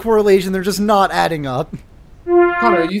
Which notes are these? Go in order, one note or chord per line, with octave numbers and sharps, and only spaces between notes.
F4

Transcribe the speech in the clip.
correlation. They're just not adding up. Connor, you